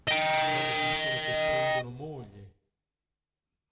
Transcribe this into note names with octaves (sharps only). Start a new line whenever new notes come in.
D#5 G5